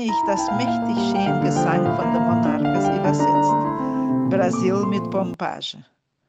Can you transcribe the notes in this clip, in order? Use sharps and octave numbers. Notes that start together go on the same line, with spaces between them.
E4 A#5
E4
A5
E4 G5
F5
A#2
E4 F5
A#3
G3 F5
A#3 G5
D3 F5
D3
F3 G5
F3
A2 F5
A#3
A#3
A2
D4 E5
D3 F5
G3
G5
D4
D3 A5
D4 A#5
D4 A#5
A3 C6
E4 C6
C4
C4
C3
A#2
A3
A#2 D6
A#2
A3 C6
F3
C4